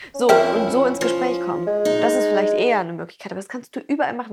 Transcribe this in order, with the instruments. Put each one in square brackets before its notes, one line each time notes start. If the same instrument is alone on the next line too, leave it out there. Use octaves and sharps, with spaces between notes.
[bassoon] C#4
[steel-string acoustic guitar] F2 E4 F#5 [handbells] A#4 E5 G5
[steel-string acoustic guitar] F3
[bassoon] G#3
[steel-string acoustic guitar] D#4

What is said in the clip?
So, und so ins Gespräch kommen. Ja. Das ist vielleicht eher eine Möglichkeit, aber das kannst du überall machen.